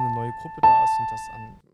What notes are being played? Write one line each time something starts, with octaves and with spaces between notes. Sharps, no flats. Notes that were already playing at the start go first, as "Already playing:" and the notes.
Already playing: A5
A5